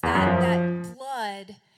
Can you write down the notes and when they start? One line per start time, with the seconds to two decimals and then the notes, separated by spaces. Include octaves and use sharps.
0.03 E2
0.15 F#2
0.27 F3